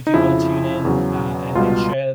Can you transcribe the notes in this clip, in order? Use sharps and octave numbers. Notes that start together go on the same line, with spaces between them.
D#4
F2 C#3 F3 E4
E2 C#3 F#3
C#2 B2 G3 F4